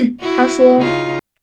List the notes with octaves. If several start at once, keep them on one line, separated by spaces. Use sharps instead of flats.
E4 F#4
C#3 D#4 F4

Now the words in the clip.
他说，